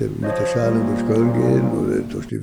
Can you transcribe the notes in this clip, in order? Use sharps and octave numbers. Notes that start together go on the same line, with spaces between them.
F3 C5 C#5 D#5
A#2 G3 A3 A#3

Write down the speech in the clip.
dem, mit der Schale durch Köln gehen oder durch die